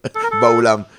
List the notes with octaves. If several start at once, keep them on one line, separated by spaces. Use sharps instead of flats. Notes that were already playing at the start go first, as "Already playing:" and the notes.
A4
A#4
A4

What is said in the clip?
באולם,